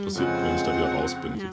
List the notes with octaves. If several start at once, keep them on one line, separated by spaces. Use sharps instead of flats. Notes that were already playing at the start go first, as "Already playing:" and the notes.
F2 C#3 G#3 C4 F4 F#5 F#6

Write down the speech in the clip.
mhm. passiert, wenn ich da wieder raus bin, ja.